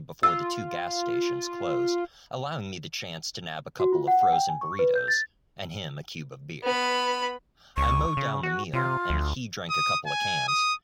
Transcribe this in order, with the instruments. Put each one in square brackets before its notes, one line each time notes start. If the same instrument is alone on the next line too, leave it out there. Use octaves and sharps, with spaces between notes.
[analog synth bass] F4 [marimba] E6
[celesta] F#4
F4
F#5
F#5
G5
G#5
C#6
B4
G6
A6
[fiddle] B3 B5
[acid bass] C#2 [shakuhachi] C#6
[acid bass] C#3
F#4
[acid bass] C3 [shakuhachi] F4
[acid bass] D2
[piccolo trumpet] D#6
G#5
D#6